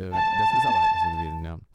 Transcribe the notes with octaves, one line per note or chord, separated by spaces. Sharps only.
A5